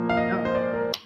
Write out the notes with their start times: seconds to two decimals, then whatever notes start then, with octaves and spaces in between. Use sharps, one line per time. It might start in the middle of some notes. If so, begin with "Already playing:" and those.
Already playing: A#2 F3 A#3
0.09 F5
0.17 D#5
0.45 C5
0.55 D5
0.73 A#4